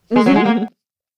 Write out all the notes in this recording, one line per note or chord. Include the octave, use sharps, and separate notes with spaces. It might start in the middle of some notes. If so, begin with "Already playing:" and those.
G#3
F#3
G#3
A#3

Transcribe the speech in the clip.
Mhm.